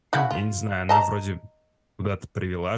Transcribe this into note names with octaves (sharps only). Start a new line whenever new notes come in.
C#3 E4 F#4
F4
D#5 A5 A#5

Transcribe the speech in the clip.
я не знаю, она вроде куда-то привела